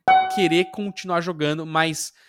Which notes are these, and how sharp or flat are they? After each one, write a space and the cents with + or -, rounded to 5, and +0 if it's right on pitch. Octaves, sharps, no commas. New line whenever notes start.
F#5 +30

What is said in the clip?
querer continuar jogando, mas